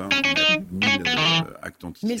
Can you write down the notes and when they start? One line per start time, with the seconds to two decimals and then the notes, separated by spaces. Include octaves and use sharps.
0.12 C#4
0.25 C#4
0.37 D#4
0.83 B3
0.88 C#4
1.06 B3
1.18 D#3
1.25 E3